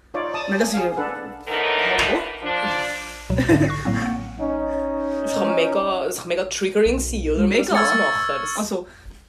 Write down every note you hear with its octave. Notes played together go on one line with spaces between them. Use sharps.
D#4 F4 C#5 D5
D5 A5 D#6
G#5
G#4 F5
D4 A4 B4 F#5
A2 D3 E3 B3 D#4 A#4
F3 D4
C#2 B2 F#3
G#2 D3
C#6 F#6 A#6 C7
A2 F#3 A#3 C4
A#3 F#5
C#4 D#4
B1
C#6 E6 F6 G#6 A6 C#7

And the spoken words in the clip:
Weil das ist ja... Hallo? Es kann mega, das kann mega triggering sein, oder? Mega. Was machen das Also,